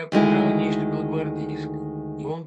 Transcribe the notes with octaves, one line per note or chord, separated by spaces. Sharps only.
D2 D#3 G#3 E4